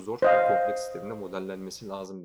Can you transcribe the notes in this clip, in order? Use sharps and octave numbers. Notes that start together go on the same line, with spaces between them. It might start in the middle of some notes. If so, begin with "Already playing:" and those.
C5 D#5 F5